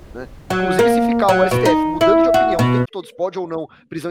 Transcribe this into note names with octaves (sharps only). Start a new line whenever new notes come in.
F#3
A#3
F#3
B2
D#4
E4
F#4
B2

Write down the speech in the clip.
Né? Inclusive, se ficar o STF mudando de opinião o tempo todo, pode ou não prisão